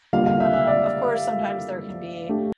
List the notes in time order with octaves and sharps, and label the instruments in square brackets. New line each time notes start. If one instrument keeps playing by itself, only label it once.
[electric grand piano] D3 G3 A#3 F4 [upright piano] F5
[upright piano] F5
E5
E5
D5
[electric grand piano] A3 D4 G4